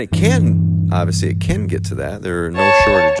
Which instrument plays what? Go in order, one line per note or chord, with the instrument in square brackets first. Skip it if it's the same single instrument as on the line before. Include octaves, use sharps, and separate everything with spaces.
[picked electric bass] D#1 G2 E3 D4
[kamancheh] C#5 A5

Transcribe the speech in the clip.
it can, obviously, it can get to that. There are no shortage